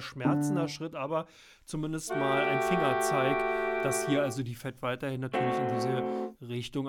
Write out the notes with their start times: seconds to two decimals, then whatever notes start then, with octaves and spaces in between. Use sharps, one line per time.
0.25 D3
2.10 A3 F#4 G4
5.34 A3 C4 F#4